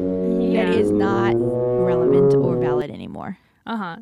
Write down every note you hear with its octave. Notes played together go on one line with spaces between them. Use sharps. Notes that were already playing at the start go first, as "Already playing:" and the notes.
Already playing: F#2
G#2
A#2
B2
C#3
B2